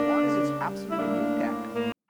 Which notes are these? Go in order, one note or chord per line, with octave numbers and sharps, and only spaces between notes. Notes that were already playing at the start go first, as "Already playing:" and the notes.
Already playing: A#3 D4
C#3
G3
E4
A2 A#3 D4
A#3
A2 A#3